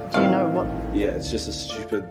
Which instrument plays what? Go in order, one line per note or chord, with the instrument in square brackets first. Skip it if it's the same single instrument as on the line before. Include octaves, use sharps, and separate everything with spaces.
[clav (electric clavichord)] A2 D#3 C4 [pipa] F5